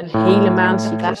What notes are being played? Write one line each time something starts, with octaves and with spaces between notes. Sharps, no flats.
A2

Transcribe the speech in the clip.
Een hele maandcyclus.